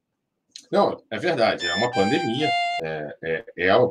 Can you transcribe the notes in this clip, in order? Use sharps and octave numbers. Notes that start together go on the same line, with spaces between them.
A6
G5
F5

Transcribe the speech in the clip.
Não, é verdade, é uma pandemia. É, é, é